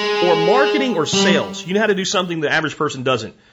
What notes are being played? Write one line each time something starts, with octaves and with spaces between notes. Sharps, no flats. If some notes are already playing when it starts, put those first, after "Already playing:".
Already playing: G#3
G3